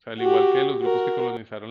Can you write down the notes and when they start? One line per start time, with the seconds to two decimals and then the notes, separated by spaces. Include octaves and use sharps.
0.20 F#4 G4
0.81 F#4 A#4